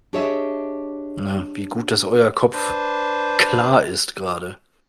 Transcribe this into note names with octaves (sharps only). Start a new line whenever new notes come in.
D4 G4 G#4 C#5 D#5 E5
D4 B4 C5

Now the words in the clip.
Na, wie gut, dass euer Kopf klar ist gerade.